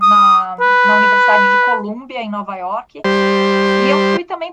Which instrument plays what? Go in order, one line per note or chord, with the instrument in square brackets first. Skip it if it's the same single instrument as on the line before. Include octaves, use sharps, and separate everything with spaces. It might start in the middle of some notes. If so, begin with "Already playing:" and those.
[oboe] D#6
B4
[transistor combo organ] G3 C5